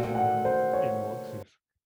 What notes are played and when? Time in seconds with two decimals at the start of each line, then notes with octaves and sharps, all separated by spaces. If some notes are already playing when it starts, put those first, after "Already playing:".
Already playing: A#2 A3 C4 D#4 F#4 F5
0.15 F#5
0.45 C5
0.73 C#5